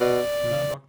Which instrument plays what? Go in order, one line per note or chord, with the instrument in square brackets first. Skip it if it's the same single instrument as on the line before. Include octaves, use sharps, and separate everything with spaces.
[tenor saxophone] B2 [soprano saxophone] D5